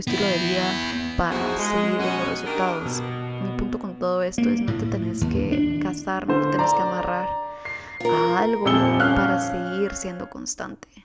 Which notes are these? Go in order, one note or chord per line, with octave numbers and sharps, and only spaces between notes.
B3 E4
F3 D#4 E4 F#4 G#4 C5
G#3
B2 F#3 C#4 F#4 D#5
D4 D#4 G4 A#4
B2
A#3
A2
D#2
D4
D3 C5
D5 A#5
C7
F4 A#4
D#1 F2 F3 E6 C#7 G7
C#4 F5 F6 F#6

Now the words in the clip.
estilo de vida para seguir viendo resultados. Mi punto con todo esto es no te tenés que casar, no te tenés que amarrar a algo para seguir siendo constante,